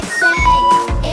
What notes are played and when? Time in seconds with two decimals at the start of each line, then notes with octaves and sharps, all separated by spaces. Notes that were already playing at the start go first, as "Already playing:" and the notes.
0.10 A#6
0.22 F#6
0.34 C#7
0.45 B5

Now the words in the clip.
que sei,